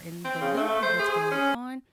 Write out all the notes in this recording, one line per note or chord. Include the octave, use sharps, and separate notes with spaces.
C4
C#3
A3
C5
G#4
C#4